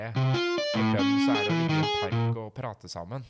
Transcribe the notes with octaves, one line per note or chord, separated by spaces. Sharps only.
C3
F4
D5
A2
C#4
G#4
E3
D#3
G#4
A#2